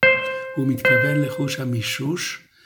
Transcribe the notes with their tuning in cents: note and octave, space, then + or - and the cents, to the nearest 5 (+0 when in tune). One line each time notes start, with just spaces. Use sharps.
C5 +0
C5 -25